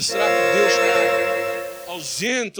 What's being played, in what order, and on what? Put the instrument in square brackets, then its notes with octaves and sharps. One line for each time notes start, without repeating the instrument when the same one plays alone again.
[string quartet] F4 A#4 C5 C#5 F5 E6